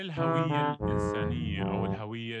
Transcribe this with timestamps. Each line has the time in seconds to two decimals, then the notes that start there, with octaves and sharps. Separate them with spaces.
0.17 C3 D#3 E3
0.50 D3
0.80 B1 F2 G#2 F#3
1.20 E1 F2 D#3
1.57 D#1 A1 G2 F#3